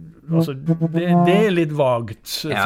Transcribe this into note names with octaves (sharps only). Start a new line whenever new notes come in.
E3
E3
E3
E3
F3